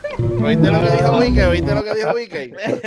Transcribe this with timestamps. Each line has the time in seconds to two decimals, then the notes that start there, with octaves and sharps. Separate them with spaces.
0.19 A#2
0.39 A3
0.53 E3
0.66 A#2
0.83 C#3
1.00 C#3
1.14 B3
1.27 B1
1.42 E2
1.63 C#3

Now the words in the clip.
¿Oíste lo que dijo Vicky? ¿Oíste lo que dijo Vicky?